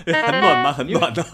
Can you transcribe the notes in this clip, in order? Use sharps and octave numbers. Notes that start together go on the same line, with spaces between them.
D#4
A#3
C4
F#4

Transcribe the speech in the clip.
很暖吗？很暖的。